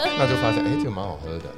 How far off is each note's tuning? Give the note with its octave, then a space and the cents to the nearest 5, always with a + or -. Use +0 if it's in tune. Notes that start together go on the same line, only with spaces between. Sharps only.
D4 +20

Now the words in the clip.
那就发现哎，这个蛮好喝的。